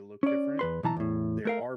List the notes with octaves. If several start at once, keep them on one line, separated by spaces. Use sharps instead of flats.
C#4 D5
E2 B4 C6
B1 E3 A5 A#5
E2 A2
A3 A#4 F5